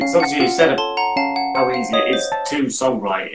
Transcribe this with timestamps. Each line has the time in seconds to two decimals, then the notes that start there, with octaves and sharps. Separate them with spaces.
0.01 C#4 F5
0.20 F#5
0.40 F4 F#5
0.59 C#5
0.78 A4 A5 C6
0.97 F#5 A#5
1.16 C#4 F5 A5
1.36 F#5
1.55 C5 F#5
1.74 F5
1.93 C#5 D#5
2.13 C5
2.32 A5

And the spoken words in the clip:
Because obviously you said how easy it is to songwrite.